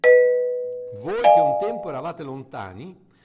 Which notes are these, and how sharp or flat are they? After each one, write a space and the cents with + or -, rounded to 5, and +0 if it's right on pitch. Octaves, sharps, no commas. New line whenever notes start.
B4 +0 D#5 +0
D5 +40 F5 -15 G#5 +0